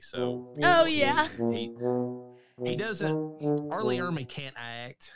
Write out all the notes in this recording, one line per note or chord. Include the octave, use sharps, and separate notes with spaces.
B2
D3
B2
A#2
B2
B2
D#3
D3
B2